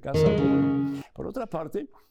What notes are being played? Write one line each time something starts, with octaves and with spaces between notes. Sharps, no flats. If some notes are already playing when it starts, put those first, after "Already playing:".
D#3
G#3
C#3